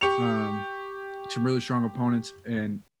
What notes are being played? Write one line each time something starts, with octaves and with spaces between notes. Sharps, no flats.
G4 C#6 C#7 F7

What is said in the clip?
Um, some really strong opponents, and